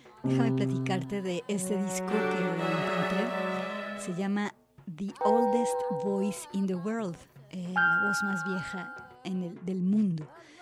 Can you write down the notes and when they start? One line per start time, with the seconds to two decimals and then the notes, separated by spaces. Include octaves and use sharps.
0.24 C3
1.47 F#3
2.07 D4 F#4 G4 A4
2.58 F#4 G#4 D5 E5
3.27 G#3 E5
5.21 B4 G5 A#5
7.76 G#5 F6 G6